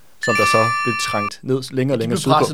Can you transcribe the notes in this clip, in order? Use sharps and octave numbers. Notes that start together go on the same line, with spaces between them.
A6
D6
D7
D6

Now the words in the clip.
som der så blev trængt ned længere og længere sydpå.